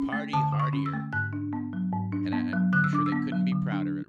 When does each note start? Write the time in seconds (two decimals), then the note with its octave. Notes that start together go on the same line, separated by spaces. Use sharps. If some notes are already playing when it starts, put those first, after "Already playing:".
Already playing: C#4
0.13 A3
0.33 D3 A5
0.53 D3
0.60 C#6
0.73 C#4
0.86 E6
0.93 A3
1.13 G#2 F#6
1.33 D4
1.53 B3
1.73 F#3
1.92 G#2
2.12 D4
2.33 B3
2.53 F#3
2.73 D3 F#6
2.84 E6
2.93 D4 D6
3.06 E6
3.12 B3
3.32 F#3
3.52 D3
3.72 D4